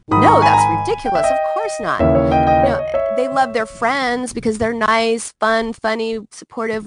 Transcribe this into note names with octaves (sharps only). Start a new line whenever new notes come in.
G#2 D#3 B5 D#6
A#5 C#6
G#5 B5
A#5
G#5 B5
G5
E5
D#5 G5
D#2 C#3 E3 C#5 E5
C#5 E5
D#5 G5
D#5 G5
C#5
D#5
C#5 E5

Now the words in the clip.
no, that's ridiculous. Of course not. You know, they love their friends because they're nice, fun, funny, supportive,